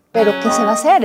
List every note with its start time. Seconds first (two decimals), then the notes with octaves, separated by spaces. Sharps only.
0.14 F#3 C#4
0.46 A#3 D#5 G5 C#6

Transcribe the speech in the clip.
Pero ¿qué se va a hacer?